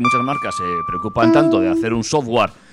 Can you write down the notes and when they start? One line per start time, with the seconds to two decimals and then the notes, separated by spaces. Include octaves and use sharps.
0.05 D6
1.22 E4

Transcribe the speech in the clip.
muchas marcas se preocupan tanto de hacer un software